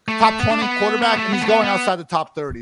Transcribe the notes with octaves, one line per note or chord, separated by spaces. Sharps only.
A3
A3
B3
D4
B3
B3
A3
B3
A3
B3
B3